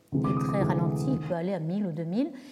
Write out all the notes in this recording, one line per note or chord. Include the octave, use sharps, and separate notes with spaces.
D2 C3 E3 G#3
D6
D#6
D6
D2 C3 E3 G#3
D#3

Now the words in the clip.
est, très ralenti, il peut aller à 1000 ou 2000.